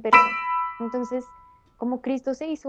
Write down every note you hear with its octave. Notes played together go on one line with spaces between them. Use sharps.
B5 E6 B6 D7 E7